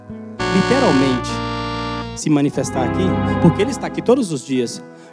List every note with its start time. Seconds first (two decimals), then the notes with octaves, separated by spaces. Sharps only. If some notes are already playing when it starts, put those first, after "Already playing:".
0.10 A3
0.40 A#1 F3 F#3 A3 D4
1.28 A#3
2.54 G1 C2 B3 C4 G#4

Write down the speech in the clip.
literalmente se manifestar aqui, porque Ele está aqui todos os dias.